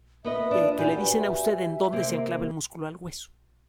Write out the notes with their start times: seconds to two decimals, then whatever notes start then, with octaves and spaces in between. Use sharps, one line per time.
0.25 B3 B4 D#5 E5
0.51 D4 F4
0.78 F#4 G4 B4 G#5
1.18 E5
1.92 C3 A#3 C4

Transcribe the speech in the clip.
eh, que le dicen a usted en dónde se anclaba el músculo al hueso.